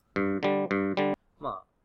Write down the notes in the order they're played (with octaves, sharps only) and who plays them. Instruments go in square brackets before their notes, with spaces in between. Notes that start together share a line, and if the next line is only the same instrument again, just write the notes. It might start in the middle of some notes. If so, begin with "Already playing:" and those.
[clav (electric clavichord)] G2
D3 G3
G2
D3 G3